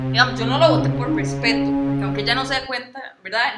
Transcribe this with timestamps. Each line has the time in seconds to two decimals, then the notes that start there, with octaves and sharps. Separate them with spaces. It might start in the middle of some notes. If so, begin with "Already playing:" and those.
Already playing: C3
0.68 C#3 D#4
1.06 D#4
1.45 C#4